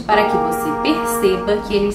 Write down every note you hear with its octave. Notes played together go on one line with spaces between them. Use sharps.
A#3 G4 G#4 A#4